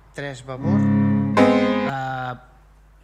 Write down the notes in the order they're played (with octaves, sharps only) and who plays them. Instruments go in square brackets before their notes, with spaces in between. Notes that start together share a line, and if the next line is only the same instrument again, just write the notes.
[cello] G#2 C#3
[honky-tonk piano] G#3 B3 C4 [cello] C5